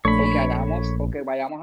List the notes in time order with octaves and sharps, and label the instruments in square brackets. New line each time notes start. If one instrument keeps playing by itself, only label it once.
[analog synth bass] A#1 [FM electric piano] A3 D4 A4 [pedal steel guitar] C#5 B5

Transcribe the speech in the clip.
o que hagamos o que vayamos